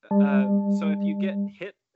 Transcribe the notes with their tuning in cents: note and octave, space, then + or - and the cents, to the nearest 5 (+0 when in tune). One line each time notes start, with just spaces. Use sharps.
G3 +40 D5 +45 A5 -15